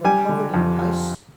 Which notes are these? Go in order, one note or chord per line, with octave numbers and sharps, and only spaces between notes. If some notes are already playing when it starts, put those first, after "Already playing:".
G3 G#5
D3
F2
F2